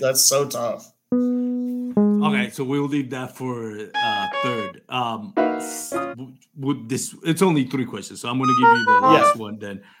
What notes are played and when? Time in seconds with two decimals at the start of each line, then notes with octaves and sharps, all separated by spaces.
1.12 B3
1.97 G#3
3.95 G#5
4.34 C#5
5.37 A#3 D#4 F#4 B4 E5 F5
5.92 C#4 F4 D#6
8.44 D#6
8.63 A#4
8.75 F#6
8.87 B4
9.02 C4
9.20 D5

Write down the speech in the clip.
that's so tough. Okay, so we'll leave that for uh third. Um, would this? It's only three questions, so I'm going to give you the Yeah. last one then.